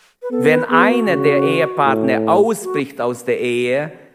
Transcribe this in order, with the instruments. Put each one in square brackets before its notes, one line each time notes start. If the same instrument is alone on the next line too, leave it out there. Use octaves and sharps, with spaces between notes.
[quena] B4
[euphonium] B3 [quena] A4
[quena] B4
[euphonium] B3 [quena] G#4
[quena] F#4
[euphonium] C#3
A2
[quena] F#4